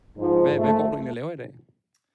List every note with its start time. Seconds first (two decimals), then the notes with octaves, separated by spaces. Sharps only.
0.17 G#2 F3
0.59 A3